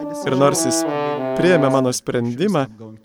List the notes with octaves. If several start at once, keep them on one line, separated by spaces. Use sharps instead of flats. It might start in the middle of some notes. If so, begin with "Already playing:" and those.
Already playing: D4
F#3
E3
D3
C3
C3